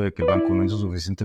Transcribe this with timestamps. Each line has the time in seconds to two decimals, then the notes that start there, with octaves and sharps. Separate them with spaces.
0.22 B4
0.28 D5
0.35 E4